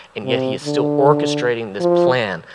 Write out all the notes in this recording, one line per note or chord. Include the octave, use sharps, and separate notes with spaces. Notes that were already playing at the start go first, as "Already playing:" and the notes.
C3
D3
F3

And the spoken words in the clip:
And yet he is still orchestrating this plan,